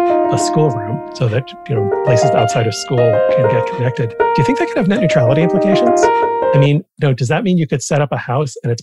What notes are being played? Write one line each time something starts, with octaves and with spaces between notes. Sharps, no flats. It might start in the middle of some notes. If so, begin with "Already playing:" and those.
Already playing: F4
D#4
D#4
F4
G4
A#4
D#5
F5
F5
D#5
C5
C5
A#4
A#4
D#5
D#5
D#4
G4
D#4
F4
F4
A#4
A#4
C5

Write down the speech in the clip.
a schoolroom so that you know places outside of school can get connected. Do you think that could have net neutrality implications? I mean, you know, does that mean you could set up a house and it's